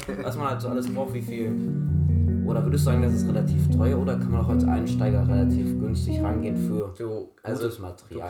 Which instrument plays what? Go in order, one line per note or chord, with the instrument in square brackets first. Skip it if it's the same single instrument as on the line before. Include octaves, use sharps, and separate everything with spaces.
[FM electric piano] G3
A#2
A#2
B3
G3
A#2
A#3
F#3
D3
F2
A#3
F#3
D3
F2
A#3
F#3
D3
F2
B3
F#3
B2
E2
B3
F#3
B2
E2
B3
F#3
B2
E2
D#4
A#3
F3